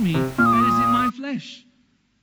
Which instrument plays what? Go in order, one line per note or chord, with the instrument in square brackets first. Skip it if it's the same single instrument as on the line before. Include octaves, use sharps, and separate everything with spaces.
[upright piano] C3
[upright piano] A#2 [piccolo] F6
[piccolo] D#6
D6
D#6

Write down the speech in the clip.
me that is in my flesh.